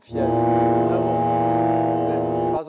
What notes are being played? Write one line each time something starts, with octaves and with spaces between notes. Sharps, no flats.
E2 A#2